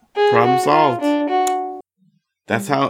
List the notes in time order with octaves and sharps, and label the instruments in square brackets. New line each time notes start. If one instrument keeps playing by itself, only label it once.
[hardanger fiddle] G#4
F#4
F4
D4
F#4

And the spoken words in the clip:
Problem solved. That's how.